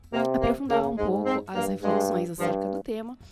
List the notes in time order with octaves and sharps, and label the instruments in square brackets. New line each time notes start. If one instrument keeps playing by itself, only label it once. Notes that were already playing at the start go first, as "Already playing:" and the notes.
[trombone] C3 [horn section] A#3
[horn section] A#3
[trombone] C#3 [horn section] A#3
[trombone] G#2 [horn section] G#3
[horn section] C4
[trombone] G2 [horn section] A#3
[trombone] G2 [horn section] G#3
[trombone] G2 [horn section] F3